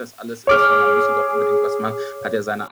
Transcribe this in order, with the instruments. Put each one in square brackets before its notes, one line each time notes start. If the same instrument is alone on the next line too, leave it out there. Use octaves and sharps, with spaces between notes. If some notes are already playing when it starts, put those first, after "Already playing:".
[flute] G#4 [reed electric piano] C#5 D6 F6